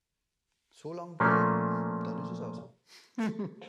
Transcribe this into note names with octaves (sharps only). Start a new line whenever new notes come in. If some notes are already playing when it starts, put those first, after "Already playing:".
A#2 F3 A3 A#3 C#4